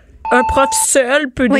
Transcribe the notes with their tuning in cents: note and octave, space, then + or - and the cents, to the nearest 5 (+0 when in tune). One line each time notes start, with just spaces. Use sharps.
A5 +10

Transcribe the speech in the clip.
Un prof seul peut Oui.